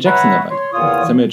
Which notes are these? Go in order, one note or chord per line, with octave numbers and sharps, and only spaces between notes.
B4 C#5 E5 F#5 A#5 B5
C#5 C6
E2 A#2 F4 C#5 D#6